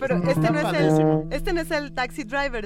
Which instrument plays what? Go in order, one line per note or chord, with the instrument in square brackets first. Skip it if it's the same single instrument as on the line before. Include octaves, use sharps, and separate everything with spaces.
[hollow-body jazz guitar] F3
E3
D#3
E3
[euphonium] D#3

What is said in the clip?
pero este está no, es padrísimo. el, este no es el taxi driver,